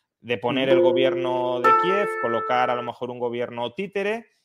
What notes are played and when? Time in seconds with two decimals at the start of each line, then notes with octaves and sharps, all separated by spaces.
0.70 F4 C5
1.64 A4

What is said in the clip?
de poner el gobierno de Kiev, colocar a lo mejor un gobierno títere